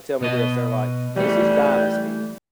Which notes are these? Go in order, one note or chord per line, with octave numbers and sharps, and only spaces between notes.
B2 B3 D#5
E3 G3 A3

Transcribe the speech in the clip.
tell me this. They're like, "This is dynasty,"